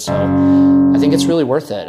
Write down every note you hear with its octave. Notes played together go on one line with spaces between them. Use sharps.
F#1